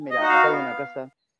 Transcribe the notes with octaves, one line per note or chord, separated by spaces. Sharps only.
D#5
D#4 F#4 F#5
F5
B3